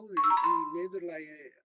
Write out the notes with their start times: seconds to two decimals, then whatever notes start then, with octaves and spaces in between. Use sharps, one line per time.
0.17 C#6
0.24 E6
0.30 A#5
0.37 B5
0.44 C6